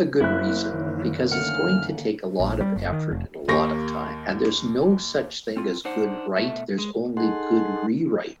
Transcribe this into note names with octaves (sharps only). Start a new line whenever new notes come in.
F#1 E4 E5 F#6
D#3 C#5
D3 A3 A#3 C#4 F#5 F6
A#1
G3
F#1
D#3
F1
D#2 A#3 G4 C#6 A#6
C4 F4
D4 D#4 C5 F#5
B2 A3 E5
G#3
D#4 G#4 A4 F#5 C6